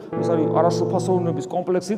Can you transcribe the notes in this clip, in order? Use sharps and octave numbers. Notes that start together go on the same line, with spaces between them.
A#2 E3 A4
F#4